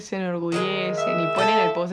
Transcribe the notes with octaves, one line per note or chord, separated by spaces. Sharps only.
D#3 F#3 G#3
E5
F3 A4